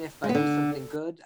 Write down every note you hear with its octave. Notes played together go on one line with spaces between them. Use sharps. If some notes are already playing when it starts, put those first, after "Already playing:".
G#3
B3
D3